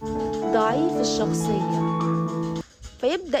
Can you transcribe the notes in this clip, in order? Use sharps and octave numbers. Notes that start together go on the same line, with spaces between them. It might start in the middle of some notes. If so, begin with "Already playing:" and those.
Already playing: D3 A3 A5
A3 G#5
E4 F#5
D3
A3 D5
E3
G#5
A3
A5
E3
C#6
E3 D6
E3